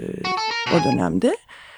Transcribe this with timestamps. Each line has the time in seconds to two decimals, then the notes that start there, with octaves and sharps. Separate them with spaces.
0.25 F#4
0.37 A4
0.51 A#4
0.67 B2 F#3
0.78 G#5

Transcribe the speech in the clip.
o dönemde.